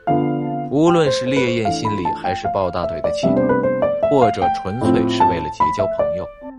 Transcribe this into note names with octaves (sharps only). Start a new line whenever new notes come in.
D3 F3 B3 D4 F5
G5
C5
C5
B4
C5
E3 A3 D4 F5
B5
A5
G5
F5
E5
D5
C3 G3 B3 D4 E5
C5
B4
C5
D5
E5
F5
G5
A2 F3 C4
A5
B5
E5
D5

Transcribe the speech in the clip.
无论是烈焰心理，还是抱大腿的企图，或者纯粹是为了结交朋友，